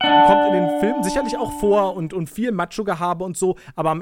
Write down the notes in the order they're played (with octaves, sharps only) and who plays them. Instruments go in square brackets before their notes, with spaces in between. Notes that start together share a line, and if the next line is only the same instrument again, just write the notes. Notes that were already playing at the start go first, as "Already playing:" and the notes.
[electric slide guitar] D4 F#5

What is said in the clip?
kommt in den Filmen sicherlich auch vor und, und viel Macho-Gehabe und so, aber am